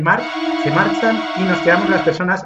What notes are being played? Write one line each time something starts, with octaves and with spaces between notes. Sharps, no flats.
D#4 E4 F5 F#5 C#6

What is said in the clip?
Marc, se marchan y nos quedamos las personas